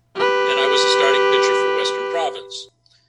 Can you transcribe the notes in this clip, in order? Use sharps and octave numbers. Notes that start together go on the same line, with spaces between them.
G4 B4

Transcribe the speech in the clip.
and I was a starting pitcher for Western Province.